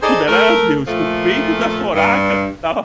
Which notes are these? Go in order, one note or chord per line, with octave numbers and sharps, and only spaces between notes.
D#4 G#4 A4 C5 D5 D#5
A3 A4 A#4
A#2 F3 A3
G2